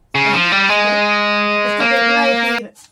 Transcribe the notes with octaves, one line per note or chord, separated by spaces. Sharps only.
C#3
F3
G3
G#3
A#3